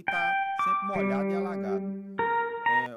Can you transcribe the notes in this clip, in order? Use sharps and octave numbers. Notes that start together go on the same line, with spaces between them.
G5
D6
G3
A#4
A#5